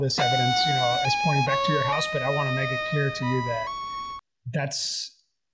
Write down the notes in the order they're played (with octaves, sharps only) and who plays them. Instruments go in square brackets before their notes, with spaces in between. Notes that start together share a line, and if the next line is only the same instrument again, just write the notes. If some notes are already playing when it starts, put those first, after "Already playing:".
[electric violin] F#5
G#5
C#5
D#5
B5
C#6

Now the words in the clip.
this evidence, you know, is pointing back to your house, but I want to make it clear to you that that's